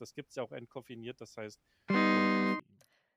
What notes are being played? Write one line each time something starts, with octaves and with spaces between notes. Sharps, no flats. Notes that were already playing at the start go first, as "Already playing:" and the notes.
G3 B3 D#4 C6